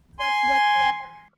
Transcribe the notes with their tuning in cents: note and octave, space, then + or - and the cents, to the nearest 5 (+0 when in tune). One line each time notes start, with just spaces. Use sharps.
G#5 +0 C6 +0